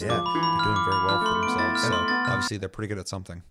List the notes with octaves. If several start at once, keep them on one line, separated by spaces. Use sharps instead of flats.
G#3
F3 D6
B5
E3
B5
F6
D6
B5
F3 F6
A3
C6
A3
B3 D7
E4 A6
F6
A3
C6
B3 A6
F6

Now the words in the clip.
Yeah. They're, they're doing very well for themselves. so obviously they're pretty good at something.